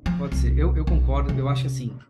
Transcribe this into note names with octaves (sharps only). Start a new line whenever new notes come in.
F3
C2
B1
C3 C#4